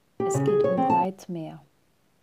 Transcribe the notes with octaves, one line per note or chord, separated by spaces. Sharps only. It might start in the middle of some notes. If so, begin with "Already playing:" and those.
G4
C#3
G#4
C#5
C4
A5